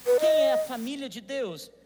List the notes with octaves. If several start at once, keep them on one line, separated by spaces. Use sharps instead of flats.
B4
D#5